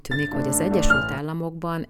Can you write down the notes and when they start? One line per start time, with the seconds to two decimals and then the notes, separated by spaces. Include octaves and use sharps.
0.11 G2 A6
0.31 D3 A3 D4
0.51 G2
0.71 D3 A3 D4
0.90 A1 F6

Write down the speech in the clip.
tűnik, hogy az Egyesült Államokban